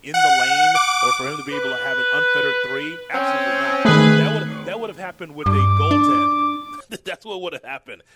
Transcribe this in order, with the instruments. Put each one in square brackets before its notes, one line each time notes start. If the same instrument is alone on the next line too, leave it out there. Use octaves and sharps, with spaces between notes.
[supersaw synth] F#5
D6
[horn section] B4
C4 C#4
[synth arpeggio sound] D#3 A3 [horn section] G#4 B4
[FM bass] G2 [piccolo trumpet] D6
[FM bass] D4